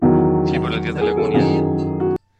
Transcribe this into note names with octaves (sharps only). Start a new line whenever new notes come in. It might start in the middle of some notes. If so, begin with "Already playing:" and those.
E2 D#3 F#3 F#4
G#4
A4
F#2 D#3 F#3 G#4
F#4